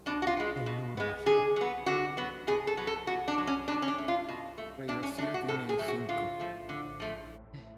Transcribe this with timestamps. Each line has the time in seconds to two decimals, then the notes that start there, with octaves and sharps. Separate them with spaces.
0.06 B2 D4
0.22 F#4
0.27 F4
0.37 G#3 B3
0.66 B2
0.97 G#3 B3
1.26 D3 G#4
1.56 F#3 B3
1.86 D3 F#4
2.17 F#3 B3
2.47 B2 G#4
2.67 A4
2.77 F#3 B3
2.87 A4
3.07 B2 F#4
3.28 D4
3.38 F#3 B3
3.47 C#4
3.68 B2 D4
3.82 C#4
3.88 D4
3.98 A3
4.08 F4
4.28 B2
4.58 A3
4.88 A2 D4
5.03 C#4
5.18 F#3 D4
5.22 A3
5.34 F#4
5.48 A2 A4
5.69 G#4
5.79 F#3 A3
5.88 F#4
6.09 D3 F4
6.39 F3 A3
6.69 D3
7.00 F3 A3